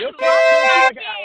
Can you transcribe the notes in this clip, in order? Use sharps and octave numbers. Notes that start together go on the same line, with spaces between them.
C5 E5
G5